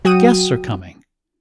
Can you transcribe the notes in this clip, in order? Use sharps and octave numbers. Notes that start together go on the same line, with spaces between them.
F#3 F#4 G5 D#6 D#7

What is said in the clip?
Guests are coming.